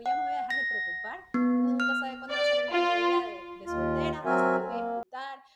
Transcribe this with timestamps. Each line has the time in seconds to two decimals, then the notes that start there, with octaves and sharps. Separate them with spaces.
0.06 F#5
0.50 A#6
1.34 B3
1.80 F6
2.31 D5
2.70 F4
3.65 D#2 F4
4.25 F#3 C4 F#4 A#4 E5 G#5
4.69 A#3